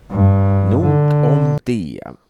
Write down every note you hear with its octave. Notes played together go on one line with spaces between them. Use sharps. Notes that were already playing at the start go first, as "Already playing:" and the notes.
G2
D3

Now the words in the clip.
Nog om det.